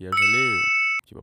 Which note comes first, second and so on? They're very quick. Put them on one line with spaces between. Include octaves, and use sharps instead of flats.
E6 C#7 E7